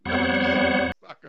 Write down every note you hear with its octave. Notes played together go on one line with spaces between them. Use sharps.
F2 G3 B3 C5 C#5 F#5